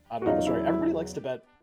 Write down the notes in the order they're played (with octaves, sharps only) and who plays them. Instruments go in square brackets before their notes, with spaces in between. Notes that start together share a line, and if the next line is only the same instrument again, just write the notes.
[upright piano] F#4
E2 C#3 F#3 D#4 F4
E4
E4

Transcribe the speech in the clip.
I don't have a strike. Everybody likes to bet.